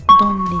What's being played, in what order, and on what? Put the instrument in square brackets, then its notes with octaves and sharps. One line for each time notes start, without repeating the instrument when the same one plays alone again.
[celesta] C#6